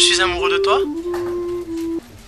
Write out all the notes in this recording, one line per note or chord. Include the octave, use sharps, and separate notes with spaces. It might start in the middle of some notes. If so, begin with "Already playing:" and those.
Already playing: F4
G4
D4
E4
F4
E4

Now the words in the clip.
suis amoureux de toi?